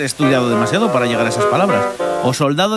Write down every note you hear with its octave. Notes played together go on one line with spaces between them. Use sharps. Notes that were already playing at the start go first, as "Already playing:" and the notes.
G2 F3 D#4 G4
G#2 F3 G#3
B2
G2 D3 F3
B2 G#3
B2 G3 B3
G2 D3 F3